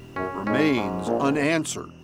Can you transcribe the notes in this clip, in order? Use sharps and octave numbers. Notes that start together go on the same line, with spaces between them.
F#2 C#4
G#2 C#4
G#2
A#1 A#2